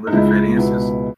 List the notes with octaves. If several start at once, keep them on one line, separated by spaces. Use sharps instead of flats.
D#4
C#2 E4
B2 E4